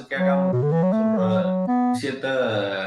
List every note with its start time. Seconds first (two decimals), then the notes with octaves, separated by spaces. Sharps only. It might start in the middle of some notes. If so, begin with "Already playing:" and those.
0.17 F#3
0.53 B2
0.63 D3
0.72 E3
0.83 F#3
0.93 A3
1.18 F#3
1.43 F#3
1.68 B3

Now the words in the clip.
கேட்காம இருக்கணும்னு சொல்ற விஷயத்த